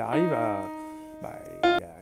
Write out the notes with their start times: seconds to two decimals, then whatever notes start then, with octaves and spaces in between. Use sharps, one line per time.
0.13 D#4
1.63 F4